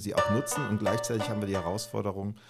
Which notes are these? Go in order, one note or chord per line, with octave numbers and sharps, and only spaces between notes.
F#3 D5
B3 D4
F#3 D5
B3 D4 D5
F#3 D5